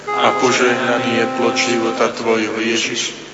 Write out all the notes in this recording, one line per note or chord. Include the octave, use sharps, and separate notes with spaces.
G#4
C4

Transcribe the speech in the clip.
a požehnaný je plod života Tvojho Ježiš.